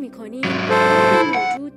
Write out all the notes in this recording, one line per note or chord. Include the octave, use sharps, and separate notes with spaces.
G#2 F#3
A4 C5
E4
F#5